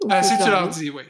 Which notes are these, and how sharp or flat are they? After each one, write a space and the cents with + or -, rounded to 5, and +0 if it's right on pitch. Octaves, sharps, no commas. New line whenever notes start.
G5 -10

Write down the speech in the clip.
ou Euh, si tu leur dis, oui.